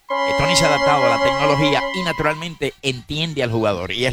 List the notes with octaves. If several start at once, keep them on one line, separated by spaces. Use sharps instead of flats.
C#4 B5 C6